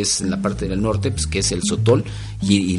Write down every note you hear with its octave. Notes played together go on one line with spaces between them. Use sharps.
G3
A#1
G2
D#2
G#1
G#3
A2
G#1
G3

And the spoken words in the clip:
es en la parte del norte, pues que es el sotol y, y,